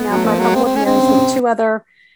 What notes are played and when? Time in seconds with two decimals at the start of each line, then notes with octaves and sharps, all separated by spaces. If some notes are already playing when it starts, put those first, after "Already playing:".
Already playing: B3
0.09 F#3
0.15 A3
0.24 F3 A#3
0.39 F#3 G#3
0.55 C4
0.65 C4
0.76 C#4
0.86 D3 C4
0.96 C#3
1.07 C#3
1.17 C3